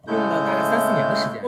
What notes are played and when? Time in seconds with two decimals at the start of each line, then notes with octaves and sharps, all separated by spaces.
0.07 A2 C#3 G#3 A3 E4 G6